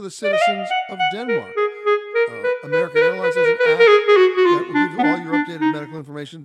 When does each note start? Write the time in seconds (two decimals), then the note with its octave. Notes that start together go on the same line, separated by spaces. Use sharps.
0.24 D5
0.33 D#5
0.42 F5
0.71 F#5
1.00 F#5
1.28 A#4
1.57 G#4
1.86 G#4
2.15 A#4
2.44 B4
2.72 B4
2.96 A#4
3.02 B4
3.23 B4
3.36 B4
3.45 A#4
3.60 B4
3.66 A#4
3.79 A#4
3.88 G#4
4.08 G#4
4.17 F#4
4.37 F#4
4.46 F4
4.75 D4
4.99 B3
5.03 D4
5.33 D4
5.61 D#4